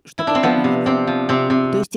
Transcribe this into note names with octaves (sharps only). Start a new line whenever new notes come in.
E4
D4
C4
F3 B3
C3
C3 C4
F3
C3 C4
C3